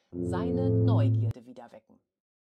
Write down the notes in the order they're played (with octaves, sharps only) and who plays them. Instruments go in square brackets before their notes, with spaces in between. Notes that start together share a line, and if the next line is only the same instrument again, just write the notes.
[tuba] F2 [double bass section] A2